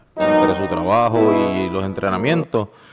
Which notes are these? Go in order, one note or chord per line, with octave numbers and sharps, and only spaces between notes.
D#2 D#3 F#3 B3 D#4
B2 G#3 B3 E4
B2 F#3 A#3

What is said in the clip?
entre su trabajo y los entrenamientos,